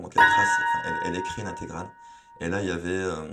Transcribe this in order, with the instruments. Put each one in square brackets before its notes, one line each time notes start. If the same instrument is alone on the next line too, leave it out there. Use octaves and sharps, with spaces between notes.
[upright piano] A#5 F#6 G#6 A#6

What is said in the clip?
donc elle trace, elle, elle écrit une intégrale. Et là il y avait